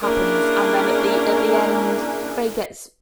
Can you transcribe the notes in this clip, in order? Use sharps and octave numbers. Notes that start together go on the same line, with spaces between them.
A#3 C#4 D4 E4 G#4 A#4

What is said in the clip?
happens. And then at the at the end, Craig gets